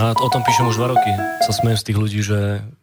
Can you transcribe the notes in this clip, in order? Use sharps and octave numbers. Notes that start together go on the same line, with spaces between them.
B5
F#5
A#5
F4
F4
F#5
E4
F5
F5